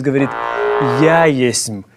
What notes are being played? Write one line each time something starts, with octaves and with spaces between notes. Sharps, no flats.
A#1 A#2
G#4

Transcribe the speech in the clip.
говорит, «Я есть